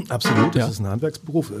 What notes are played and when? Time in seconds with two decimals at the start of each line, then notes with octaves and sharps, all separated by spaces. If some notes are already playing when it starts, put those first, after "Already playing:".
0.24 F#3 A3
0.35 A3 C#4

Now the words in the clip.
Absolut, das ja. ist ein Handwerksberuf.